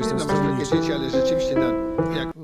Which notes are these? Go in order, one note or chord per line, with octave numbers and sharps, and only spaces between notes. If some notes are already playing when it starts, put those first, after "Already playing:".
Already playing: F#3 A3
G3
E3
C4
E4
E3